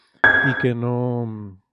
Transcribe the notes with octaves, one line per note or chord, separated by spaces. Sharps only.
G#6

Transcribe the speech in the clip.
Y que no.